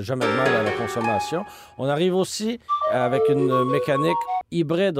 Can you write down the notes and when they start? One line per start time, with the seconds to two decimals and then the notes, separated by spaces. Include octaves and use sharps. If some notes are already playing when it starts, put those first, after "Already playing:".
0.21 D4 G4 A4 A#4 C5 C#5
0.45 A2 F#3 G#4 A4 C#5
0.66 F#4 G4
1.01 G#5 A5
2.69 D6
2.83 D#5
3.00 F5
3.13 A4
3.38 F#4
3.51 C#6
3.68 B4
3.94 C#6
4.08 A#5
4.27 F#5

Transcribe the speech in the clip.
jamais de mal à la consommation. On arrive aussi avec une mécanique hybride